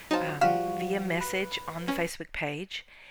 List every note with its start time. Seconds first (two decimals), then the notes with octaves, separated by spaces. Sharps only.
0.11 F#3 C4 D#4 F4 A5
0.41 F3 G3 F#4 F5 F6 B6 E7
1.21 B4
1.88 C#4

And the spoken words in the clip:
um, via message on the Facebook page,